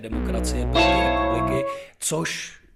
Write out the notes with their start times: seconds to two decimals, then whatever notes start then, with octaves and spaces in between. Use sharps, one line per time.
0.12 B1
0.75 E4 C5 C#5 F5 A5